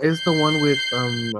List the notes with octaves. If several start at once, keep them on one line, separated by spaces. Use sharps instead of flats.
G6 C7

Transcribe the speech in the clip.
Is the one with um?